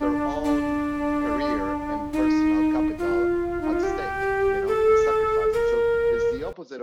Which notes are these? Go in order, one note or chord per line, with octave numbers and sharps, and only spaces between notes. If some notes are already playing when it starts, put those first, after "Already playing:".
Already playing: D4
D4
D#4
F4
D#4
F4
G4
A4
A#4